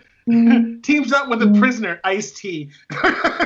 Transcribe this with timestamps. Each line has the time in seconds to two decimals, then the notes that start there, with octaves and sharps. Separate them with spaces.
0.28 A#3
1.40 G#3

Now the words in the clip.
teams up with a prisoner, Ice T.